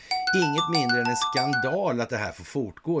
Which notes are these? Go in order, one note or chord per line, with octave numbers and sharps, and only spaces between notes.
F#5
F#6
A5
D6
F#5
F#6
A5
D6
F#5
F#6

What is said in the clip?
inget mindre än en skandal att det här får fortgå.